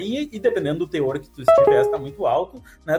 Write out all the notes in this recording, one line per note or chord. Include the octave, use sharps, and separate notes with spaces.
E5
C#5
G#4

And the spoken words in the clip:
E, e dependendo do teor que tu estiver, está muito alto, né?